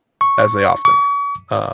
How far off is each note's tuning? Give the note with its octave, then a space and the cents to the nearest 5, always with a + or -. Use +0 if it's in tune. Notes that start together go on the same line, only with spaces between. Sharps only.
C#6 -5
C#6 +40